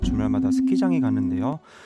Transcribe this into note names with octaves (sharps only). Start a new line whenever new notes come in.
B3 C4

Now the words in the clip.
주말마다 스키장에 가는데요.